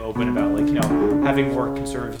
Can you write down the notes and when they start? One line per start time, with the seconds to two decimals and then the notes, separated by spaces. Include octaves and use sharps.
0.15 B2 B3
0.37 D3 D4
0.58 D3 D4
0.79 E2 E3
0.90 D2 D3
1.01 G#2 G#3
1.11 D3 D4
1.22 C#3 C#4